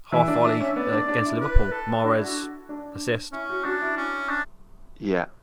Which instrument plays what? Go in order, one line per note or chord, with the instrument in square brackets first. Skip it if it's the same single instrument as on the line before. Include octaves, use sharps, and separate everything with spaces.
[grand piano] E3 [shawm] E5
[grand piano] D4
D4
C#4
[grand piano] B3 [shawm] D5
[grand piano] D4
D4
E4
[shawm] B4
A4
[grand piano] D4 [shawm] F#4
[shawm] E4
F#4
[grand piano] D4
[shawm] C#4 [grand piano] E4
[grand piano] F#4
[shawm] D4 [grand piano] F#4
[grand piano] E4
[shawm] C#4
D4